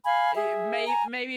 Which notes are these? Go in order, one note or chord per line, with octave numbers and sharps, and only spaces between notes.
F5 G#5 B5
G#4 E5
G#5 A#5